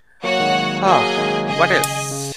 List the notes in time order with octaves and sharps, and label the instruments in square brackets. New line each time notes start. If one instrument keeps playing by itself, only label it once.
[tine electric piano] F#3 A#3 [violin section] F#4 C#5 F#5
[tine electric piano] D#3 G#3
[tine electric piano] F#3 A#3 [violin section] G#4 D#5 G#5
[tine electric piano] D#3 G#3
[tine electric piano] C#3 [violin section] G#4 D#5 G#5
[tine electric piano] C#3